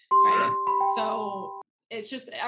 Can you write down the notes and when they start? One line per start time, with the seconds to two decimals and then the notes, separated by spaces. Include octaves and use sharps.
0.11 G4 C6
0.40 D5
0.67 G4 B5
0.81 G5